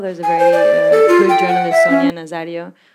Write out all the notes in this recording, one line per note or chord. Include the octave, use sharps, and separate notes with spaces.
G#5
C5
D5
A4
F4
G5
F#5
E5
C#4